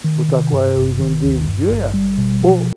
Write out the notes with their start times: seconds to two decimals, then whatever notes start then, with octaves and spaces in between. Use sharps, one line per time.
0.04 D#3
0.29 C3
0.52 G2
0.76 G#1
1.00 D#3
1.23 D#2
1.47 G2
1.71 G#1
1.94 G3
2.18 B2
2.41 F3